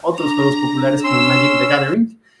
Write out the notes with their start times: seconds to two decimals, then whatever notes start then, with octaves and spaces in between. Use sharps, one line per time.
0.18 D4 A#5
1.04 C#4 C6 E6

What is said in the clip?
otros juegos populares como Magic the Gathering,